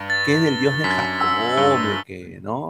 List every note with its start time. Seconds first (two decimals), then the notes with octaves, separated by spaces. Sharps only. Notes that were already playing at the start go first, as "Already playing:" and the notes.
Already playing: G2
0.10 A6
0.47 G7
0.84 F#2 B6
1.20 E6
1.57 G2 G7